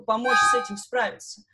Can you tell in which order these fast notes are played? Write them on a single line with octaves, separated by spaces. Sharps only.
G5 G#5 D#6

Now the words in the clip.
помочь с этим справиться.